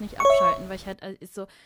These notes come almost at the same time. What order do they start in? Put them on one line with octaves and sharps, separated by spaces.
C#6 C#5 E5